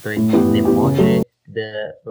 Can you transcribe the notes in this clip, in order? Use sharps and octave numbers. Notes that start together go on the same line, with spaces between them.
A2
E3 B3 E4 G4
A2
E3 B3 E4 G4
C#3
F#3 A3